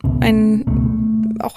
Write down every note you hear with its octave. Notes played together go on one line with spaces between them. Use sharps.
C#2 B2 C#4
C#2 B2 A3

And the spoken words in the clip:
ein, auch